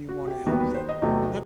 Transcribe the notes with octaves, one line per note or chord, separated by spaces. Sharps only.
F#4
G4
D#2 D#3 G3 B3 F#4
B4
C5
D#5
E2 C3 F#3 A3 D#5